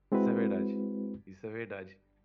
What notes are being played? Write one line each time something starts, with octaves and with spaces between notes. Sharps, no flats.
G#3 C4 E4 F#4 B4